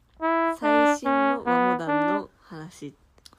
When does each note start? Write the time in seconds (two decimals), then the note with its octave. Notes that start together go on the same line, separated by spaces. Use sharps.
0.22 E4
0.63 D4
1.05 C#4
1.47 B3
1.88 D4